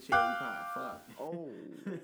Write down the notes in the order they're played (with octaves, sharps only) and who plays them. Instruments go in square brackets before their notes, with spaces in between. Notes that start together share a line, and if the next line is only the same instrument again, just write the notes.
[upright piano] F5 G5 D6 F#6